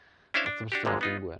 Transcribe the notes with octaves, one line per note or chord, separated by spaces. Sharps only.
C#4 D4 E4 C5 E5 F5
D4
D4 F#4 G4
G#1 A#2 D3 G#3
B3 D#4 F4